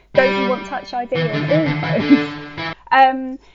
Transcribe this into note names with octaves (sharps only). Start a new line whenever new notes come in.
G3
E3
D3
E3
D3
E3
D3
E3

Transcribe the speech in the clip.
don't you want Touch ID on all phones? Um,